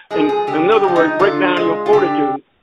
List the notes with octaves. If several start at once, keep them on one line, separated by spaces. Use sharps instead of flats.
F3 G#3 G#4
G#4
D3 G4
G4
F3 G#3
D#4
D3 F4
G#3
F4
D3 G4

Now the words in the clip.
And in other words, break down your fortitude.